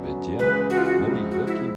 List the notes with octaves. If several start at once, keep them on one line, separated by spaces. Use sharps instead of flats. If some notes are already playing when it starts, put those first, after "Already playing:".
Already playing: F#2 D3 F#3 B3
C#2 C#3 E3 G#3 B4
F#4
F4
F#4
G#2 F3 G#3 C4 E4
F#4
E4